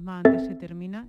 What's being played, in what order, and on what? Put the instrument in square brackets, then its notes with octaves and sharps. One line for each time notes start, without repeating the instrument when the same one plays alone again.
[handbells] C4 E5 A6 [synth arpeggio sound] A4